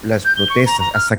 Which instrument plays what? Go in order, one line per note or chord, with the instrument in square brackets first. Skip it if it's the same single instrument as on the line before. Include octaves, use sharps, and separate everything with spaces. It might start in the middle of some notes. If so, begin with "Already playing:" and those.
[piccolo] G6
G7
C#6
A#5
A#5
F6